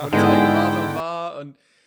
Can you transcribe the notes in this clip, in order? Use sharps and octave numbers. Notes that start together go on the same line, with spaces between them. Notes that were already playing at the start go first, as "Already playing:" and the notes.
G#2 D3 G#3 B3 E4 A4 G5